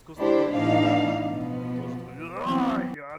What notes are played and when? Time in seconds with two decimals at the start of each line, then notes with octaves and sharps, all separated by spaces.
0.16 G#3 D4 E4 G4 C5
0.52 A2 E3 B3 D4 D#4 F5
1.24 B2 F3 B3
2.43 E3 F#3 B3 C4